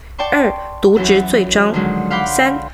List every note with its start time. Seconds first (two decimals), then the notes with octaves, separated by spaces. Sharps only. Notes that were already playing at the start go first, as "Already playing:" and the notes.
0.18 D5 G5 A5 C6 C#6
0.96 F#2 E3 F#3
1.73 D3 D#3 F3 F#3 G#3
2.10 F5 F#5 B5 C6 D6 G6